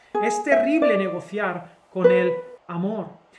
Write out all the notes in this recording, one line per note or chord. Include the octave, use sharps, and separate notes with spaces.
G#4
E5
D5
B4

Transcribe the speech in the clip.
Es terrible negociar con el amor.